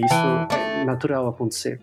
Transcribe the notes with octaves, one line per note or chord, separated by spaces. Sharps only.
G5
E3 A5
A3 D4